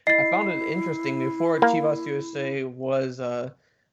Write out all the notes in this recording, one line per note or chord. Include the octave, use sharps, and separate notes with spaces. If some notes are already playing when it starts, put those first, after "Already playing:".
E4 D#5 A6 C7
A#3